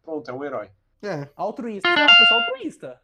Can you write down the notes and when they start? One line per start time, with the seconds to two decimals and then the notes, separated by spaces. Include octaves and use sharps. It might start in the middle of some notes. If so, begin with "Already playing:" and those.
1.85 F4
1.96 D4
2.08 F5